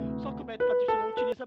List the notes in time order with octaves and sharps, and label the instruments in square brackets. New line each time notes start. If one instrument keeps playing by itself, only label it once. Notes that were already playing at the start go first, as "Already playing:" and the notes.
Already playing: [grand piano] D2 C3 E3
B4
A4
B4